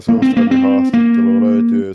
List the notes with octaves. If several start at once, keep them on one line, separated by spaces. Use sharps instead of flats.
A#3
C4
A#3
C4
A#3